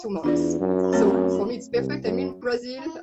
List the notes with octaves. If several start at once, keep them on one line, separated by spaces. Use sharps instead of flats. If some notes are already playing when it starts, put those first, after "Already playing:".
E2 D4 F4 D5
F#2
A3 C4 C#5
C2
F#2